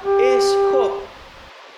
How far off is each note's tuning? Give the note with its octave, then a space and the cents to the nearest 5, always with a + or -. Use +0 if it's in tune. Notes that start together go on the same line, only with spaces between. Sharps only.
G4 +15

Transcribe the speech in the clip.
es Job.